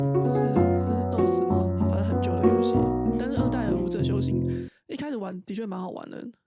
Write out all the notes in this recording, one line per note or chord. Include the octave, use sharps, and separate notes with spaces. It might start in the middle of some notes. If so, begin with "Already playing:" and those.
Already playing: C#3
F#4
B3
G#4
F#2 F4
B3
F3 F#4
F#2
F#2
B3
A#3 F#4
B1
A#3
B1
F3
F1
F3